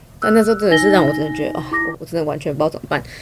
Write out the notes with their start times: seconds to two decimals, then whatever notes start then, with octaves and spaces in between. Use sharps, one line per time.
0.22 E6 F#6
0.70 D#4 G#5 A#6 G7
1.72 E4 D6 A#6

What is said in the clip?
但那时候真的是让我真的觉得啊，我我真的完全不知道怎么办，